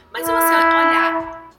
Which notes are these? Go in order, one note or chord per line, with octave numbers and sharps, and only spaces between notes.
E4